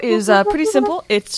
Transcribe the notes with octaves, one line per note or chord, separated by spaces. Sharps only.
F4
F#4
G#4
A4
G4
G#4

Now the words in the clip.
is uh, pretty simple. It's